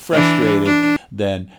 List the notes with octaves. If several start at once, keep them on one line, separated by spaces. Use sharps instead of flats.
E3 D4
D4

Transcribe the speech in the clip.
frustrated, then